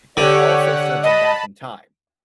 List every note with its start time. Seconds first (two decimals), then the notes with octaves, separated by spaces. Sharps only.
0.17 D3 G4 C#5 F#5
0.67 F#5
1.03 D#5 A5 B5